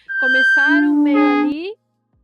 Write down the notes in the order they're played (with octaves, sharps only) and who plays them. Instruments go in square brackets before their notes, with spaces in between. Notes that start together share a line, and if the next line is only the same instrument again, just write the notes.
[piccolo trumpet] G6
[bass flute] D4
[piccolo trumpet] G#4